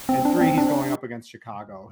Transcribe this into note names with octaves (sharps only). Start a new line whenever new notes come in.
C4
D4
C4
D4